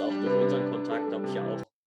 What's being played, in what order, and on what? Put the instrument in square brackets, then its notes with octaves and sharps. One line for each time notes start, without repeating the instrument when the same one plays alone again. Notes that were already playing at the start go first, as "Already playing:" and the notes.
Already playing: [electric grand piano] D4
G3
[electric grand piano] C3 [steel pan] B4
[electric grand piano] D4
D4
D4
[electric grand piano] D4 [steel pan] A4
[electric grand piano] G3
C3
E3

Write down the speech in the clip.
auch durch unseren Kontakt habe ich ja auch